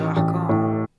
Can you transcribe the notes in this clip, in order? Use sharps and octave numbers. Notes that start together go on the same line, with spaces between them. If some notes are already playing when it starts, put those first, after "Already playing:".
Already playing: A1
A1
A2